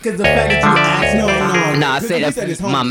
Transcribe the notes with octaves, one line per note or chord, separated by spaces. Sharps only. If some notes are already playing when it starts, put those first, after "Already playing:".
D2 C#5 D#5
D5 E5
D3 F3
D5 E5
D2 C#5 D#5
C5 D5
D3 F3
G#4 A#4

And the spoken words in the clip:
Because the fact that you actually No, like, no. Nah, I He said that's his my homies.